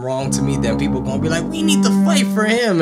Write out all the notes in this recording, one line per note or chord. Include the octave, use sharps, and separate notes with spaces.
C#2
G1
G3